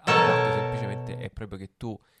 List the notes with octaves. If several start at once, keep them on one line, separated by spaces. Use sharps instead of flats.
B2 A4 A#4 C#5 A5